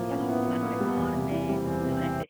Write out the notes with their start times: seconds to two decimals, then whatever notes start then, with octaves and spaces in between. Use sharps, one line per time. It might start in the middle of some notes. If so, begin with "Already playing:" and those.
Already playing: A2 F3 A#3
0.10 B3 C#4
0.28 A2
0.45 F3
0.62 A#3
0.80 G3
0.97 E2
1.14 C3
1.31 E3
1.48 G3 C4
1.66 E2
1.83 C3
2.00 E3